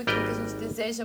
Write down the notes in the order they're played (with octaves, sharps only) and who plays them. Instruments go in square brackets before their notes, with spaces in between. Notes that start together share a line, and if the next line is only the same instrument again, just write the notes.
[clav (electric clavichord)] G#1 G3 A#4 B4 D#5 G5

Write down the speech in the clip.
aquilo que a gente deseja